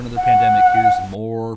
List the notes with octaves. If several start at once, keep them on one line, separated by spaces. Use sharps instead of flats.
F#5